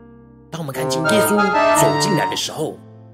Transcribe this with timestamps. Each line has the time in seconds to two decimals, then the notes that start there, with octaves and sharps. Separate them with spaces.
0.74 C3
1.05 A2 D#4 F6
1.38 G#4 G#5 F6
1.54 D4 D#4 E5 A5
1.77 D3 A#5